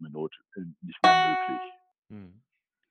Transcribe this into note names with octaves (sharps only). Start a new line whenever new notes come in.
F#4